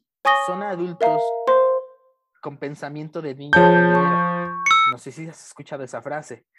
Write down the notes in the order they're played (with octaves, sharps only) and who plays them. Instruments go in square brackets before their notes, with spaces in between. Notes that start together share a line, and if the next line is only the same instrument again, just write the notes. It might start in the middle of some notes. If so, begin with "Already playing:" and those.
[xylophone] C#5 G#5 C#6 D#6 A#6 G7
A#4 E5 F5 A#5
C5 C6
[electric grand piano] F3 G6 [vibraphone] G#4 C#5 A5
[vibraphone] C#6
[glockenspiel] E6 C#7